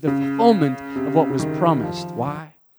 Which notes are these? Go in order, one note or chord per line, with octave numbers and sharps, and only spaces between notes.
C#3
C3
C#3
D#3
F3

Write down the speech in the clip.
the fulfillment of what was promised. Why?